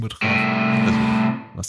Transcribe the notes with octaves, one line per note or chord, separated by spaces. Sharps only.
C2 A2